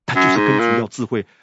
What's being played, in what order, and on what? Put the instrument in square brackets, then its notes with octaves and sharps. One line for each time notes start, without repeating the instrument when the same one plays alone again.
[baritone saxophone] F#2
G#2
A#2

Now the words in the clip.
他就是跟主要智慧，